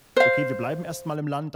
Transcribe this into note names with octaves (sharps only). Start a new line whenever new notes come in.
C5 F5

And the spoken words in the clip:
okay, wir bleiben erstmal im Land.